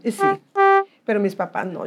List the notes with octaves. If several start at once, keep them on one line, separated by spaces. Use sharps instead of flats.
G4
G4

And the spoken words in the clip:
Sí, pero mis papás no.